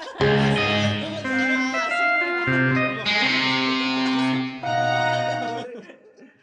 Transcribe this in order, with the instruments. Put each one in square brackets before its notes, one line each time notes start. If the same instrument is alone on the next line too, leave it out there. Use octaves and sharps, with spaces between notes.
[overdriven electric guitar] C#2 [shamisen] G#3
[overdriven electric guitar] G#2 D#5
[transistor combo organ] C4
E5
F5
F4
C3
D#5
[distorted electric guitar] G#3
C3
[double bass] B2 [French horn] D#4 [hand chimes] F5 [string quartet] F#5 A#5 A#6